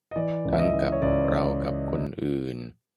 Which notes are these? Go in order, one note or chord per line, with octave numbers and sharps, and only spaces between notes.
D#5
E3 D5
C#2
E5
D#5
E3
C#5
C#2 D5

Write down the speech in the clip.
ทั้งกับเรากับคนอื่น